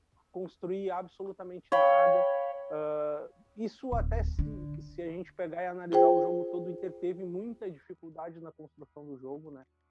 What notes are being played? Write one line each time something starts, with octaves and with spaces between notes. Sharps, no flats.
C#5 F5 G5 B5
D1
D3
F4 G#4 C5 G5